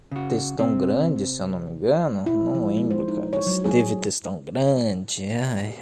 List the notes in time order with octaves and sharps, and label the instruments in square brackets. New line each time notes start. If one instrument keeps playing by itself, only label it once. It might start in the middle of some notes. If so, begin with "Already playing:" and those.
[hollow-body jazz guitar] C#3 F#4
C3 C4
[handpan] E4
F3
G#3
C5
D#4
C#5
F#3
G#4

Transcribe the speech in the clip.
textão grande, se eu não me engano, não lembro, cara, se teve textão grande, ai,